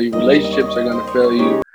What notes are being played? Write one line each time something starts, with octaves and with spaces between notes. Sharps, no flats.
D#2 D#3 G3 A#3 D#5
D#5
C#5
D#5
D#5
C5
C#5
C#5
C#3 G#3 D#4 G4 C#5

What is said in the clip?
you, relationships are gonna fail you.